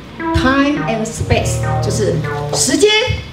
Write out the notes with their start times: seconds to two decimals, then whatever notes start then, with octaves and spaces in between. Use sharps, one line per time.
0.20 E4
0.77 D#3
1.21 D#2 A#2
1.63 D#3
2.24 D3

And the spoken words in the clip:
Time and Space 就是 时间